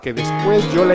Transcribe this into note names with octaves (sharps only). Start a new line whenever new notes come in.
D#3 G#4 C6 C#6
B3 A#5
A#3 C#4 B4 C5
A#3 D#4